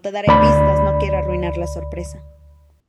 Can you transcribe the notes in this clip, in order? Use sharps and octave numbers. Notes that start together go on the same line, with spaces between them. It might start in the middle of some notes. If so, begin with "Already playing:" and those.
D2 D5 B5